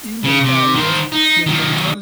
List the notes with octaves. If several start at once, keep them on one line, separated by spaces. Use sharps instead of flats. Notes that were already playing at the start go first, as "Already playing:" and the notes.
C#3
C3
D#3 C5
D#4
D#3 F#3